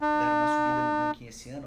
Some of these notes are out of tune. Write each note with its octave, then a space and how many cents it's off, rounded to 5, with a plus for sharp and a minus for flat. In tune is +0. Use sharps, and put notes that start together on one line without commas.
D4 +40